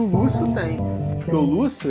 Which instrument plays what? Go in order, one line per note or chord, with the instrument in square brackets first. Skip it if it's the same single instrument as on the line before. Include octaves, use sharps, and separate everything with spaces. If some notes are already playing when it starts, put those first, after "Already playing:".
[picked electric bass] E2 A2 C3 A3
A#2 A#3
G2 G3
D3
E3